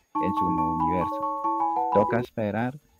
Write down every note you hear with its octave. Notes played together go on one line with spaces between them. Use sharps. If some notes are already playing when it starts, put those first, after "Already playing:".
D#4 A5 C#6
A5 C#6
D#4
A5 C#6
D#4 G#5 B5
A5 C#6
C#5
A5 C#6
E4 A5 C#6
G#5 B5
B4 F#5 A5
G#5 B5
F#4